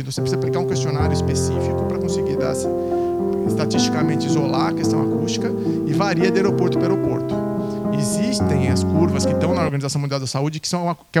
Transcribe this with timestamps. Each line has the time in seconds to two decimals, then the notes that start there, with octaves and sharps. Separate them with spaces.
0.17 C3
0.44 C3
0.72 C3
0.99 F2
1.26 C3
1.54 F3
1.81 G3
2.09 G3
2.37 C4
2.64 F4
2.91 F4
3.19 G3
3.46 A2
3.74 B3
4.01 E3
4.29 E3
4.56 E3
4.83 A2
5.11 A#3
5.38 G3
5.65 E3
5.93 E3
6.20 A#3
6.48 C3
6.76 E4
7.03 E4
7.31 G#3
7.58 G#3
7.85 G#3
8.12 G#3
8.40 F#2
8.68 F#2
8.95 G#3
9.23 C4
9.49 C4